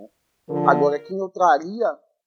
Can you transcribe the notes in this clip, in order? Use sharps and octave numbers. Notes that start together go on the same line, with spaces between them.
D3 F3 A#4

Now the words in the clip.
Agora, quem eu traria,